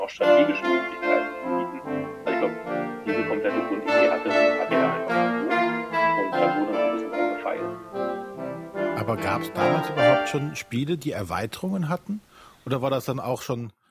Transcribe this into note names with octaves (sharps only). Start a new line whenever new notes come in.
E3 G3 D4 F4
A3 C4 F4
A3 D4 F4 C5
F3 C4 E4
G2 D3 A3 C4
E3 A#3 F4 A4 E5
D3 F3 A#3 D4 G4
G2 E3 A3
A#2 A3 C4
A#2 A3 D4 A4
A#2 A3 D4 A4 E5
C3 E3 A3 C4
A#2 F3 A#3
E3 A#3 F4
E3 A3 E4
D3 F3 C4 F4 C5
A#3 E4 A4 D5
A3 D4 F4 A#4
A2 F3 A3
A#2 G3 C4 G4
C3 E3 G3
E3 G3 D4 F4
G2 E3 A3
D3 F3 C4 E4 A#4
A3 D4 G4 D5 F5